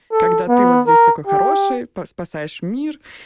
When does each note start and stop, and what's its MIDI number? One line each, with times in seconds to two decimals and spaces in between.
0.12 0.41 69
0.48 0.81 59
0.87 1.12 70
1.27 1.75 67